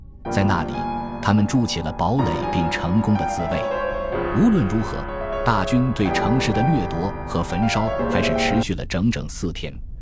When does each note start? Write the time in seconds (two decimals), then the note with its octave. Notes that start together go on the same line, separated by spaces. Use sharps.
0.25 G1 G2 F3 A#3 G5
0.74 G#5
2.19 G#1 G2 F3 A#5
2.43 G#5
3.15 G5
3.28 F5
3.39 E5
3.51 C#5
3.64 C#5
3.71 C5
3.77 C#5
4.12 C#2 C#3 F3
5.08 C#5
5.21 E5
5.32 C#5
5.45 C#5
5.57 E5
6.05 G1 F2 E3 G3 G5
6.54 G5
7.50 G5
7.62 F5
7.74 E5
7.87 C#5
7.99 C2 A#2 G#3 C5
8.11 C5
8.23 E5
8.35 G5
8.47 F5